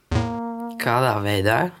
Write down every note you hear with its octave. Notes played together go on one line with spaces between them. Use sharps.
E2 A2 A#3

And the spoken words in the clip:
Kādā veidā